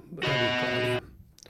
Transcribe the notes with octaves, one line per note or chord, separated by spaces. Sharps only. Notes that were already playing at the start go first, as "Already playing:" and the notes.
F#4 D#5